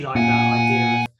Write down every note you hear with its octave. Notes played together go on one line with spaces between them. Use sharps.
A#2 F#5 G#5